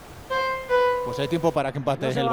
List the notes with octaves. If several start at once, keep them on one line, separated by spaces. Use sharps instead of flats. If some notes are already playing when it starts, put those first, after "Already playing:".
C5
B4